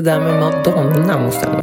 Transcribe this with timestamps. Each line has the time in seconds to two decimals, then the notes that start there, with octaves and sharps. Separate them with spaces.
0.11 F2 C#5
0.21 D#5
0.29 D5
0.37 F2
0.47 C#5
0.65 D#3 C5
0.90 D#3 B4
1.17 G3 E5
1.35 F5
1.44 D#3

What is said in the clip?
där med Madonna måste jag